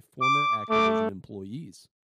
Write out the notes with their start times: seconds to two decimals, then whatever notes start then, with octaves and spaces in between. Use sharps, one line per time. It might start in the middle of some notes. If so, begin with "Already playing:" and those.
0.20 D6
0.70 A3 D6